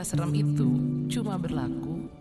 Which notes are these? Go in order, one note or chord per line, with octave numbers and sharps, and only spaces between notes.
D3
F3 B3
G#3
C4 E4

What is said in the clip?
serem itu cuma berlaku